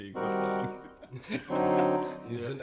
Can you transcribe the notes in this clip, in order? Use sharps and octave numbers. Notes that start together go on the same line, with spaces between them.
D#3 G3 C4 F#4 A#4
D3 F#3 C4 D#4